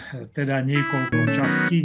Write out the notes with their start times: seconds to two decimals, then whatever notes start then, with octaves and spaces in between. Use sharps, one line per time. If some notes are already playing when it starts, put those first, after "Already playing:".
0.75 E4
1.12 A#2 D#3 C#5
1.27 A3 C#4 E6
1.43 D#3 F#3 B3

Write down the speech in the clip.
teda niekoľko častí,